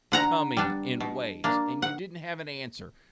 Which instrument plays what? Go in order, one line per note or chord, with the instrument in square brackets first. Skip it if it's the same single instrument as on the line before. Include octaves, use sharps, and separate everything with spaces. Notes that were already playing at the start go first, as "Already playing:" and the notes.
[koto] D3 F#5 A#5
G3 B3 D4
B2
A#3 D4
F#5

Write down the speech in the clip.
coming in waves, and you didn't have an answer